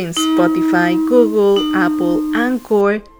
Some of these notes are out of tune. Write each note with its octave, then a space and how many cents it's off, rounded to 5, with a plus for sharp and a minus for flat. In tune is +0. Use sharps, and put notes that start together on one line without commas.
D#4 +40
D#4 -25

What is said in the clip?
en Spotify, Google, Apple, Anchor